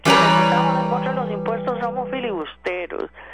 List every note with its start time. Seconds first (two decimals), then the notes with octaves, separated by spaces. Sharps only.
0.05 E3 G3 B4 C#5 A#5